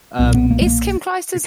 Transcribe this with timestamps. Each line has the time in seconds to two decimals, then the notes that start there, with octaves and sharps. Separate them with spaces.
0.19 B1 A#2 B3
0.34 B3
0.51 A#3
0.62 G#3
0.66 A#3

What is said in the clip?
Um, Is Kim Clijsters?